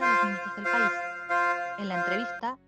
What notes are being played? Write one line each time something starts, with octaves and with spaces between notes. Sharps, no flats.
F4 C5 F5
F4 C5 F5
F4 C5 F5
F4 C5 F5